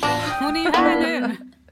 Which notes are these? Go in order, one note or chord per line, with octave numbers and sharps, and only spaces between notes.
A1 D4 F4 A#6
G5 D#6
A#3 B3 D4 E4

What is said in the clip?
Hon är ju här nu.